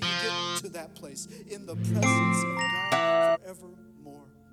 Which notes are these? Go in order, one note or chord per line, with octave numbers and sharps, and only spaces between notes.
F3
A2 F3
C4 D6 C7 D7
A#5 F#6 A#6 F7
E3 E5 F#5 D6